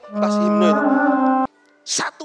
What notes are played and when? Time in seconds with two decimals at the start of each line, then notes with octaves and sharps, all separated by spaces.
0.11 G#3
0.75 D4
0.85 C4
0.96 D4
1.08 C4